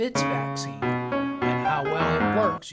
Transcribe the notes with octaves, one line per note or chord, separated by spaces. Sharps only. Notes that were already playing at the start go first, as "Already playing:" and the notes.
C#3
B2
C#4
B2
G5
G#4
E2
G#2
C#6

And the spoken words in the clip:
its vaccine and how well it works